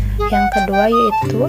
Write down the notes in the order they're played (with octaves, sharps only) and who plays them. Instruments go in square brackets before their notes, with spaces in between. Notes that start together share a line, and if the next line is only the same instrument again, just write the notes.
[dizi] G#4
F#5
G5
G5
D#6
A5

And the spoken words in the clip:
Yang kedua yaitu